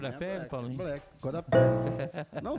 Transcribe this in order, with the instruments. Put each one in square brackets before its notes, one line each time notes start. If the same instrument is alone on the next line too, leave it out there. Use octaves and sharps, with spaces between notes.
[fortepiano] B1 A2 [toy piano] C5 E5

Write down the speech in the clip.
da pele, é black, Paulinho? Black, cor da pele. não